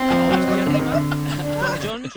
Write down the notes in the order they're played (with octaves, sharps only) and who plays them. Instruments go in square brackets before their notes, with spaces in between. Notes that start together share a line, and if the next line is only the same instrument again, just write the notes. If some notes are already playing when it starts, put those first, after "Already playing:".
Already playing: [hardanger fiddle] C4
[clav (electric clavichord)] F3
F#3
F#3
D3
D#3
D3
[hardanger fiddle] D4